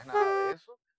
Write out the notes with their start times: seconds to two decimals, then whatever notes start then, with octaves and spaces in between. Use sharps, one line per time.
0.14 G#4
0.20 G4